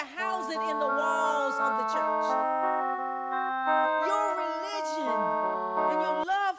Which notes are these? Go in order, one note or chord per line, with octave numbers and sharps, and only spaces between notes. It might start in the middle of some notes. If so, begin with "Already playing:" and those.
A3
A3
C#4
A4
A3
D#4
C4
F#4
C4
C5
D#4
E5
D#4
D#4
A3
F#3
D#4